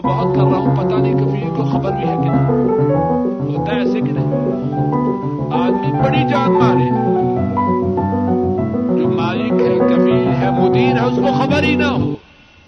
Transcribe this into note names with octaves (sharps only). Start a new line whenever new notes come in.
C#2 B5
F#3 A5
C#3
C#2 A5
C#2
F#3
C#3
C#2
G3
E3
C#3
C#2
G3 G5
E3 F#5
C#3
E5
C#2
B3 A4
G3 A4
D3
E2 C#5
B3
G3
D3
E2
B3
G3
D3
D2
B3 C#5
G3
E5
D3
D2 G5
B3 B5
G3
D3
D2
B3 A5
G3 A5
D3
G5
D2
B2 G5
A3
B5
F#3
B2 A5
B2 A5
A3 G5
F#3
B2 F#5
G2 E5
B3
B5
F#3
G2
G2 A5
B3
F#3 F#5
G2
A2 E5
B3
F#3
A2
A2
B3
E5
F#3
B4
A2
B3 C#5
F#3 C#5
B2 E5
C#2 E5
B3 G5
F#3 F#5
B2
C#2 G5
B3 A5
G3
G5
D3
F#2
B3
G3
D3